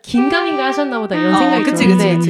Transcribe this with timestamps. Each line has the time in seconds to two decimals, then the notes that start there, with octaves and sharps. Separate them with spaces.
0.15 G4
1.13 D#4
1.79 B3